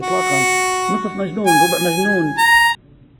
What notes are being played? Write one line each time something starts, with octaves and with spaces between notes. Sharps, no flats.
F#4
G#5
A#5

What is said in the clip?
إطلاقا نصف مجنون ربع مجنون